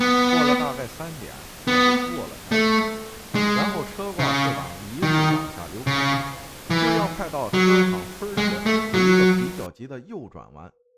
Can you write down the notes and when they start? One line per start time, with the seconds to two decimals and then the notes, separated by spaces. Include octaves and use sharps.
0.01 B3
1.67 B3
2.52 A3
3.35 G#3
4.19 C#3
5.03 D#3
5.87 C#3
6.70 E3
7.54 F#3
8.37 G#3
8.66 A3
8.94 F#3